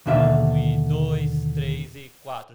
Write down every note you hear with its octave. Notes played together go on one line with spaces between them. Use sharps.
D#2 B2 D3 D4 E5 F5